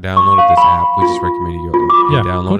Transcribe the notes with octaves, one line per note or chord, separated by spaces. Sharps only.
C#6
F5
B5
F4
F4
D6